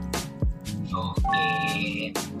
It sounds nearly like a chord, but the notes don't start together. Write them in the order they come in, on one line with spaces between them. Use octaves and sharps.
G5 C#6 A6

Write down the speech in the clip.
Oke.